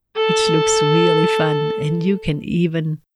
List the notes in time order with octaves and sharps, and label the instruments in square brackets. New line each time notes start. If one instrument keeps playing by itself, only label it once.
[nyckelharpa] A4 A5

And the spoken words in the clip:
which looks really fun, and you can even